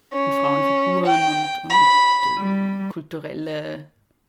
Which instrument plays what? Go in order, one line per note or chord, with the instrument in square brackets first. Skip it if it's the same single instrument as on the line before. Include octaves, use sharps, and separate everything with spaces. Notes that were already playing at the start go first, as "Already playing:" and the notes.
[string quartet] C#4
G5
B5
G3